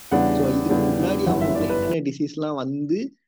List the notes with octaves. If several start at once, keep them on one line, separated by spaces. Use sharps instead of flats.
E2 C#3 G3 B3 D4 F#5
E2 C#3 G3 B3 D4
G1 F#2 E3 F#5
E5
D5
B4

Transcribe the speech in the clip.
ஸோ இதுக்கு முன்னாடி அவங்களுக்கு என்னென்ன டிசீஸ்லாம் வந்து